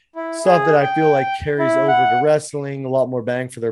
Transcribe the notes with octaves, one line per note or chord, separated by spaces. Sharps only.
E4
G#4
G5
E4
F#5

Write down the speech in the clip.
stuff that I feel like carries over to wrestling, a lot more bang for their